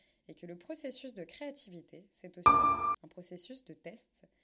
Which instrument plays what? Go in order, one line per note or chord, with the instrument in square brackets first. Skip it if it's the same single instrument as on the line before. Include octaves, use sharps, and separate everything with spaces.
[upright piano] D6